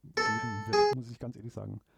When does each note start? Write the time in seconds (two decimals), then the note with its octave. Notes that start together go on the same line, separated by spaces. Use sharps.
0.17 A4
0.73 G#4